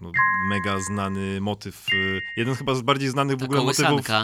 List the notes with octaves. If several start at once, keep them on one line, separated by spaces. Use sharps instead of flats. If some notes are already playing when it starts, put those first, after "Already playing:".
C6 G#6 A#6 C7
A#6 C7 F7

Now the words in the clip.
No, mega znany motyw. y, Jeden chyba z bardziej znanych w ogóle motywów.